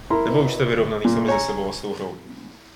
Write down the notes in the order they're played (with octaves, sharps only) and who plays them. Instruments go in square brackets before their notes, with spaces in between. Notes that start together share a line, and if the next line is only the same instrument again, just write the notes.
[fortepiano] E4 A#4 A#5 C6
A#2 F4
C#5 G#5 A#5